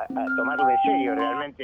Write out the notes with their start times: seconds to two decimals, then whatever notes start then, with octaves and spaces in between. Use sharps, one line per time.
0.10 C4
0.27 F6
0.59 G5
0.84 C#4
1.07 F#5
1.19 C6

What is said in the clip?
tomarlo en serio realmente.